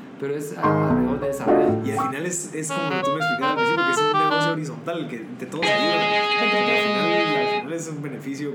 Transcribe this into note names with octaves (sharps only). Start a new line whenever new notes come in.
G#2 D#3 C6 C#6 G6
B1
C#5
A3 D4 F4 F#4 D5 D#5
A2 A3
G5 C#6 E6
C#4
F#3
C#5
F5
C4
A#4
F4
A4
G4
D4
G#4 D#5